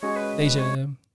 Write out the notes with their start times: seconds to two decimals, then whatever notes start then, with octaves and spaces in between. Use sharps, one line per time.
0.02 G#3 C#4 F#4 C#5
0.16 B4
0.44 B4
0.59 C#5